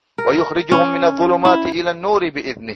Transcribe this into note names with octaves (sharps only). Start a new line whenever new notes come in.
A#4
C#4
E4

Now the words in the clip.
Wa yukhrijuhum minadh dhulumati ila nuri.